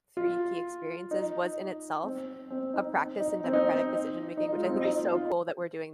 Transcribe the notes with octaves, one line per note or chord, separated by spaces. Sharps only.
F4
D#4
C4
C4
D#4
D#4
C4
D#4
C4
D#4
F4
C4
D#4
F4